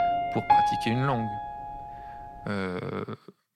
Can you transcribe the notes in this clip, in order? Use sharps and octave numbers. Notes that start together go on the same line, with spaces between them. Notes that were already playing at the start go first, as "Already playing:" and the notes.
Already playing: F5
G#5